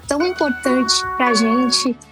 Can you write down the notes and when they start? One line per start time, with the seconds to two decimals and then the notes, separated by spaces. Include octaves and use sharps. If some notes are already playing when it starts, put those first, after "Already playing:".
0.20 F#5
0.65 F#4
1.26 C#5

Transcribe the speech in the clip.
tão importante pra gente.